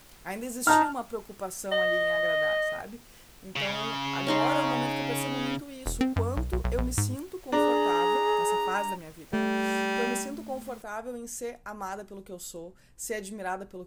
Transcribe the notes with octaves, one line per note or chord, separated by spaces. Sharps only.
D#4 A5 F6
D#5
C#3
C#4 D#4 C6
E1
C4
F#2
B1
B1
B1
A#1
G#2
D4 G#4 A#5
G3 A3